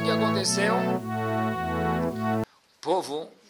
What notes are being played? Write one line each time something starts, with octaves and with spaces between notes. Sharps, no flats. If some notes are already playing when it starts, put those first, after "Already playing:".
Already playing: A2 E3 A3 C#5
B2 F#3 A3 A4
A2 A3 F#4
E2 E3 A3
A2 A3 F#4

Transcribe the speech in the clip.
o que aconteceu? O povo